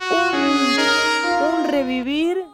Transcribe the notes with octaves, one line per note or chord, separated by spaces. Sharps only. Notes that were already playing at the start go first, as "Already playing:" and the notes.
Already playing: F#4
C#4 G#4
D#4 A#4
F4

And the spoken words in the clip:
un, un revivir